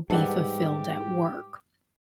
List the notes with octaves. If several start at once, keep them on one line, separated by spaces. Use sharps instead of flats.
G#2 E3 G3 B3 G4 F#5 A5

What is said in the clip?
be fulfilled at work?